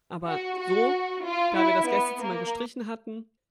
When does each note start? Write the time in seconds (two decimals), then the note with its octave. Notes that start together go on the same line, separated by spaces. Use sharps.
0.27 F#4
0.59 F#4
1.24 F4
1.56 E4
1.88 B3
2.21 A#3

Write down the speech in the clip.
Aber so, da wir das Gästezimmer gestrichen hatten,